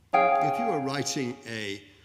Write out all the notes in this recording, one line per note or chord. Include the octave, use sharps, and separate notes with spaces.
C#4 G#4 F5 G5